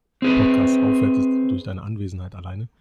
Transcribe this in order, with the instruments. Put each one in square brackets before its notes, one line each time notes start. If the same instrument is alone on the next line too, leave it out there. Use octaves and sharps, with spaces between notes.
[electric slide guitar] C4 G#4 B4